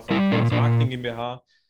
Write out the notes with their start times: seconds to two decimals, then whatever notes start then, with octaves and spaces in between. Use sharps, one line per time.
0.11 G3 E4
0.32 A#2 D4
0.51 A#2 D4